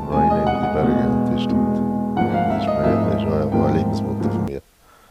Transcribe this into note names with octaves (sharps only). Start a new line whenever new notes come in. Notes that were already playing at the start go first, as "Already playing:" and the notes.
Already playing: E2 B2 G#3 A5
E2 B2 G#3 G#5
D#5
F#5
F#5
E2 B2 G#3
E2 B2 G#3
G#2 F3 A#3 F#5
F5
E5
D#5
G#2 F3 A#3 E5
G#2 F3 A#3 G5
G#2 F3 A#3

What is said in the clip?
nur einer über die Berge und das stimmt. Das ist, meine, das ist ein Lebensmotto von mir